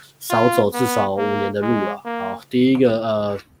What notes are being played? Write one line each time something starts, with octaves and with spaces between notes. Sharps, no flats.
F4
B3
A#3
G#3
A#3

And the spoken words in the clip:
少走至少五年的路了。好，第一个呃。